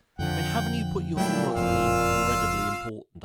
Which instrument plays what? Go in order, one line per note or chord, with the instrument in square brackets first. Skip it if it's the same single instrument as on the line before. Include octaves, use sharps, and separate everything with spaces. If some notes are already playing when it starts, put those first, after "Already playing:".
[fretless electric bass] F2 D3 F3 [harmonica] F#5 G5
[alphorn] A#2 [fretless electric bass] F#3 G3 A3 [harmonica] D4 E4 G5
[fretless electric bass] F#1 F2 [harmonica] F4 F5 E6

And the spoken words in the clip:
I mean, haven't you put your finger on something incredibly important?